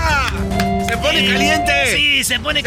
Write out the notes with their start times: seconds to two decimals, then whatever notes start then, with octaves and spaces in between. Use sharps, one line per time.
0.10 C#3
0.31 G3
0.43 E5
0.51 G3 F5
0.73 A#2
0.93 A#2
1.14 G3
1.34 F3 F5
1.56 A#2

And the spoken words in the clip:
¡Se pone Eh, caliente! Sí, se pone Sí.